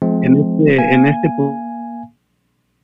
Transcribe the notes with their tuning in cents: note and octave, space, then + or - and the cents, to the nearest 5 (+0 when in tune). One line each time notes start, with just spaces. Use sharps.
F3 +0 G#3 +40 C4 +0
A#3 +20 F5 -35 G#5 +0